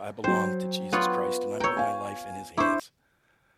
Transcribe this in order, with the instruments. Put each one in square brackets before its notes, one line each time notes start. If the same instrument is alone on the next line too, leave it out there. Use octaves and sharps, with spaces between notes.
[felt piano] F#3 G5 [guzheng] C5
[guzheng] B3 F4 C#5
[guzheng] C#5 G5 [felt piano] A#5 E6
[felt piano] F5 G#5
[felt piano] D4 C#6 D6 [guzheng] E4 C5